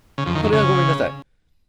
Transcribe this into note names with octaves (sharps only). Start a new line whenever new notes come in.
C#3
F2
D#3
F#2
C#3